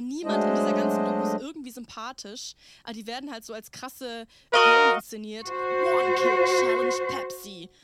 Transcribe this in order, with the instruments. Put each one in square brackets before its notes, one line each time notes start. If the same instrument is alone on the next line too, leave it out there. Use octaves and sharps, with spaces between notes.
[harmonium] F#3 G#3 A3 D4 C5 D#5
[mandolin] F#4 D#5 F5 [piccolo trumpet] A#4
[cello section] F#4 C5